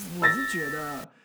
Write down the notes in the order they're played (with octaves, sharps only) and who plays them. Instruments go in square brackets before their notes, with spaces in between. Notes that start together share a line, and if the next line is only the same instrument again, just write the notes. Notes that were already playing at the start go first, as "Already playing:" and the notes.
[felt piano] E6 A6 A#6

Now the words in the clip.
我是觉得。